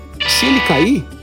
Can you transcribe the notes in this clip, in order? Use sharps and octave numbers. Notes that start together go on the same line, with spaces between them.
B3 D5